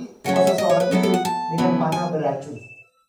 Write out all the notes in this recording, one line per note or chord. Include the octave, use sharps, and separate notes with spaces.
C#3 F#3 A3 C#4 F#5
E5
E5
D#5
C#5
B4
F#3 B3 E4 A4
A4
F#5
A5
C#3 E3 B3 E4
G#5